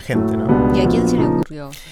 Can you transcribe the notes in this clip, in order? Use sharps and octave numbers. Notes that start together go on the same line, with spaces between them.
A2 F#3 A3
C#2 B2 G3 B3 D4
A#1 A#2 F#3 B3
C#3 F3 A#3 D#4